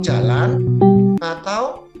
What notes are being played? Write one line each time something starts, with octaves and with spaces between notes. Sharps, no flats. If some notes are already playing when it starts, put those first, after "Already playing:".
Already playing: F#3 F#4
B2
B2
B2
B2
B2
B2 G3 G4
B2